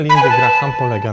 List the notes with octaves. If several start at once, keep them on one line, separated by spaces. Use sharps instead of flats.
B5
G#5
B4
A5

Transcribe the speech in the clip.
Lindy Graham polega